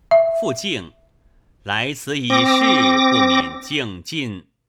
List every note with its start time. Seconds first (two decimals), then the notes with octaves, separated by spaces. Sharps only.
0.11 E5
2.30 C4 D6 A#6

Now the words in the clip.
傅敬来此已是不免敬进。